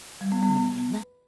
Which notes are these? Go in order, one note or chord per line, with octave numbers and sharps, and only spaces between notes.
G3
B3
B3